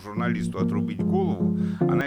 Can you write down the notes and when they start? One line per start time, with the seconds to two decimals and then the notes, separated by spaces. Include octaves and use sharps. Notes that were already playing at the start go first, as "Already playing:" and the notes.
0.16 G#2 F3 A#3
0.57 G#2 F3 A#3
0.99 G2 F3 G#3
1.40 G2 F3 G#3
1.81 D3 F3 C4 F4